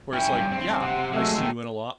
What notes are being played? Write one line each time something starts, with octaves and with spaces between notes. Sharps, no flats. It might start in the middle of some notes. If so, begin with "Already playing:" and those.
C#4 E4 G5
G2
C4
C3 F#5
F#3 G#3 A3
D#3 G5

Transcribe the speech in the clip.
Where it's like, yeah, I see you in a lot.